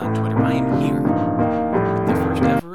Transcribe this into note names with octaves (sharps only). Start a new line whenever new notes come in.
A1 A2 A3
C2 C3 G3 A#3 D#4
D2 C3 F3 A3 D4
A1 G2 F3 A#3 D#4
D#2 D#3 A#3 D#4
A#1 A2 G3
F1 F2 D#3
C3 D#3 A#3